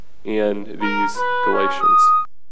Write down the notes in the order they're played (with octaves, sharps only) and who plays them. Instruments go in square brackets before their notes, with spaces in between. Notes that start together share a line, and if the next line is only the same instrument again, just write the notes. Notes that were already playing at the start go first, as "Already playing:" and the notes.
[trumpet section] A#4
B4
C#4
D#6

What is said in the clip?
in these Galatians.